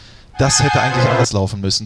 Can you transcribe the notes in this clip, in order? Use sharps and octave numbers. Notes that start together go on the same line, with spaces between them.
F#5 G#5 A5 D#6 G6 C7
A#2 C#3 F4 B4 C5 E5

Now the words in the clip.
das hätte eigentlich anders laufen müssen?